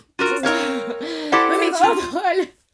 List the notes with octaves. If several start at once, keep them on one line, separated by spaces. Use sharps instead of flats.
F4 F#4 A#4
C4 A#4 C#5 F5
E4 G4 A4 C5 D5 F#5
F4